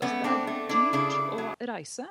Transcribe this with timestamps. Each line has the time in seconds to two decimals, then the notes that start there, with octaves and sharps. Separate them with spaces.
0.02 A3 B3 C#4
0.24 C4 D4
0.47 A3
0.69 D4 E4
0.93 C#3 D4 E4
1.38 F#3